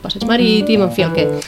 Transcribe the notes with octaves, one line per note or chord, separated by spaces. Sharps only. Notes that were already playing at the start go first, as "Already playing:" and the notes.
A#3
F#3
D4
A#2
E3
D3